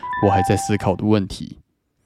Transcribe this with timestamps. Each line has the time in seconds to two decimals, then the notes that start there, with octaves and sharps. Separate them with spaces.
0.03 B5
0.13 A6
0.23 G5